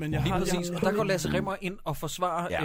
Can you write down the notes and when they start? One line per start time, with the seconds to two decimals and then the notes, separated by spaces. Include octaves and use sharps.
0.12 C2
0.34 F3
0.82 G#3
0.99 D#3
1.25 D2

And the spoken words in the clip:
Men jeg Lige har, præcis, jeg, og der går Lasse Remmer ind og forsvarer Ja.